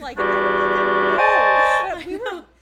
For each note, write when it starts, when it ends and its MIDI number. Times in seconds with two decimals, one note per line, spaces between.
0.17 1.16 40
0.17 1.16 55
0.17 1.16 62
0.17 1.16 66
0.17 1.16 67
0.17 1.16 85
1.18 1.84 72
1.18 1.84 74
1.18 1.84 75
1.18 1.84 80
1.18 1.84 81
1.18 1.84 85